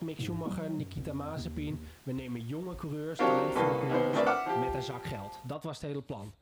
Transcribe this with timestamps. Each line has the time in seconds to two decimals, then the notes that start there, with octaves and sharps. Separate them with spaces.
0.19 G#2
0.46 F#3
0.78 F#2
0.97 F2
1.36 D#2
1.70 D#2
3.19 F#3 C4 D4 G4 A#4 F5
3.55 C2 A#3 C#4 A4 B4 C6
3.90 D#2 B3 C5
4.13 D2 C4 A#4 B4 D5 E5
4.26 E5 F#5 D6 E6 F6
4.46 F3 G4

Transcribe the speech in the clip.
Mick Schumacher, Nikita Mazepin. We nemen jonge coureurs, talentvolle coureurs... met een zak geld. Dat was het hele plan.